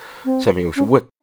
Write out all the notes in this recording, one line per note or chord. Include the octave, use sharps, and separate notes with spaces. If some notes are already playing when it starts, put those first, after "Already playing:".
C4
C#4